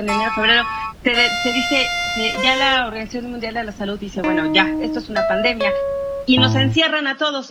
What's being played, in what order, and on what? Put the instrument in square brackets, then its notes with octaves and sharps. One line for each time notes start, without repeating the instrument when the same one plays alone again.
[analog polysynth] A5 C#6 E6 D#7
[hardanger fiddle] F5
C5
[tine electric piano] D#4
E5
C#5
A2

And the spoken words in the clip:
En enero, febrero, se, se dice, se- ya la Organización Mundial de la Salud dice, bueno, ya, esto es una pandemia. Y nos encierran a todos.